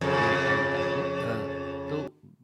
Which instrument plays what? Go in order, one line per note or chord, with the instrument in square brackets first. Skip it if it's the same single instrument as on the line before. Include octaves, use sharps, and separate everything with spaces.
[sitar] F2 C#3